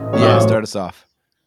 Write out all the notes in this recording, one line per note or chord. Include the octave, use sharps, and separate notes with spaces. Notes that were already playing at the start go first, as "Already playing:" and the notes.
Already playing: A1 A2 D#5
A1 A2 F#3 C#5
C5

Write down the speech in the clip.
Yeah, um, start us off.